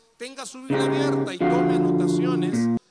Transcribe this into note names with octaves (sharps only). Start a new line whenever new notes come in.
C#3 D#4 G4
D3 F3 F#4 F5
A#2